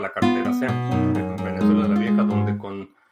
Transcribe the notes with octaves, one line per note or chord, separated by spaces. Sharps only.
B3 F4
B3
B2
F#2 D#4
F#2
F#2
G#3 D#4
G#3
F4
G#3
G#2